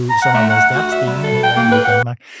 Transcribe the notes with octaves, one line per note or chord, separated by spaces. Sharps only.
A#5
F#5
A3
F#5
F#4
E5
G3
A4
G5
A#3
B4
F#5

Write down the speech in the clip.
ud, som har været stærkt stigende her i Danmark,